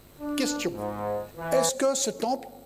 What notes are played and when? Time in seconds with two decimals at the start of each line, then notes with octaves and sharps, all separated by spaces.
0.20 D4
0.73 G#2
1.37 E3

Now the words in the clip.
Question. Est-ce que ce temple